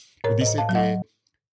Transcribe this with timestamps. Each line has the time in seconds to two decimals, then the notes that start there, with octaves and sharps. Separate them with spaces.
0.24 A2 A#4 C#5
0.41 C5 D#5
0.47 A2
0.58 F5 A5
0.69 F#3
0.75 D#5 F#5